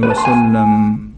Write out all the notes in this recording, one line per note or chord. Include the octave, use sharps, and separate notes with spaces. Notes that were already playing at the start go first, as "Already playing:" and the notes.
B4
A5
C6
G#5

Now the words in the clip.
وسلم.